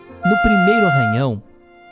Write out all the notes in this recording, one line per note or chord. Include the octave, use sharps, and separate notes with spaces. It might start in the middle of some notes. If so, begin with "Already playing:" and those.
F5